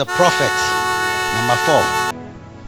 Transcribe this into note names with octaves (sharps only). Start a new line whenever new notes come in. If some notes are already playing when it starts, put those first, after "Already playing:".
F#4 A4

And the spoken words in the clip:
a prophet. Number four.